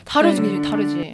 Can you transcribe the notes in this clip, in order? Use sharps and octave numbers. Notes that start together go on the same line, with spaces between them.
D4
D3
D4
D4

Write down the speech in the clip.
다르지, 네. 다르지.